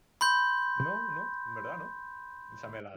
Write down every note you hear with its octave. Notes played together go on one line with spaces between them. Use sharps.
B5 C6 G6